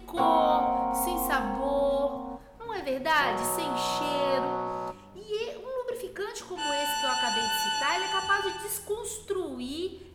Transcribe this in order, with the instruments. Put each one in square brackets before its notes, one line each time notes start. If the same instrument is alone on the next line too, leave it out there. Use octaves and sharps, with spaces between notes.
[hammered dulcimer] A#3 C4 C#5 F#5
[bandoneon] B2 F#3
[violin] A5 F#6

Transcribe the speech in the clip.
cor, sem sabor, não é verdade? Sem cheiro. E um como esse que eu acabei de citar, ele é capaz de desconstruir